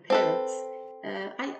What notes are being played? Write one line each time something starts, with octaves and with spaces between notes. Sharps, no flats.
C4 A4 B4